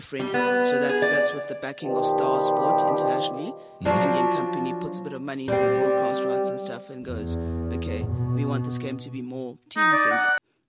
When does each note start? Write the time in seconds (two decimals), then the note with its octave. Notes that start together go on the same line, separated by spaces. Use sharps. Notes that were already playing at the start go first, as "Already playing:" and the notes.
0.20 G3
0.34 B3
0.89 G#4
1.02 D5
1.83 B2 D#3 F3 G3 G4
3.85 F3 F#3 D4
5.48 G3 C4
7.06 E2
8.07 B2
9.77 D#4
9.92 D5
10.11 F#5